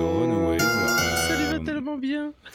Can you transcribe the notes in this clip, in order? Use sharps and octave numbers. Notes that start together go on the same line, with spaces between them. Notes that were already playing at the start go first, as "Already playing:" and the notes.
Already playing: E3 E5
A#2 F5
F5
F#5
F#5